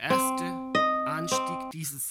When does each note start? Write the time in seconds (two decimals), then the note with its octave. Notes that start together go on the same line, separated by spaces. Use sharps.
0.10 C4
0.75 D#5
1.31 C4